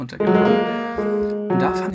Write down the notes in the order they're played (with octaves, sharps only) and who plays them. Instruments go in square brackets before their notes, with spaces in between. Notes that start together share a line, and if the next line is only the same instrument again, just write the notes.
[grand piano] G#3
F#3
G#3
A#3
G#3
F#3